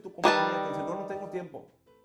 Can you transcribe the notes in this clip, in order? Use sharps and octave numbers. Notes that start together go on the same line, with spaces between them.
D#3 G3 B4 A5